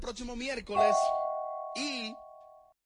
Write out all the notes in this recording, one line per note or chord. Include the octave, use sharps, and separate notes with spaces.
D#5 E5 F#5 G5 C#6